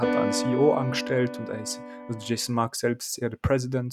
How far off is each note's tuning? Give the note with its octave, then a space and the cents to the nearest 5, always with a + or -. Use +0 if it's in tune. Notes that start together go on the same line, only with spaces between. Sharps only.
B3 +0 D4 +0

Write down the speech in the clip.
hat einen CEO angestellt und er ist, also Jason Mark selbst ist eher der President,